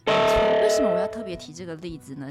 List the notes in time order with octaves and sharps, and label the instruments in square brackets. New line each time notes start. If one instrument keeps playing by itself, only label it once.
[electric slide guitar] A4 D#5 E5